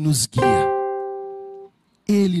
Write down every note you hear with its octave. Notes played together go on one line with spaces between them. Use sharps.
G4 C5